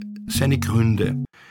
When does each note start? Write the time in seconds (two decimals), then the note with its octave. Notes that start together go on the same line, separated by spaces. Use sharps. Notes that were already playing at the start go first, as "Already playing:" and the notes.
Already playing: G#3
0.28 A3
0.35 F#2 C#3 A#3
1.03 C#3 B3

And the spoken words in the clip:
seine Gründe.